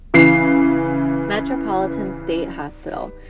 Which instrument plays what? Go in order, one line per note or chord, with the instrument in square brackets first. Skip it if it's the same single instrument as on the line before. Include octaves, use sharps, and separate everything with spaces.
[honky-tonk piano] C#3 E3 C7